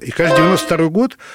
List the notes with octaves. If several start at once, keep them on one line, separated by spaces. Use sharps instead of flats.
E4
C5
D#4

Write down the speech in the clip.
И, каждый 92 год